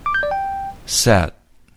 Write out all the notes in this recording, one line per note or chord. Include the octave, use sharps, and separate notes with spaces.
D6
G6
D5
G5